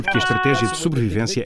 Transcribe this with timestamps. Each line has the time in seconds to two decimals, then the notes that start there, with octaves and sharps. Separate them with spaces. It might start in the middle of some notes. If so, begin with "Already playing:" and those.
0.08 G5
0.15 F#4 F#5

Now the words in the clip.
de que a estratégia de sobrevivência